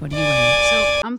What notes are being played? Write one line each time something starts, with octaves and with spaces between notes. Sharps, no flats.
D5 G#5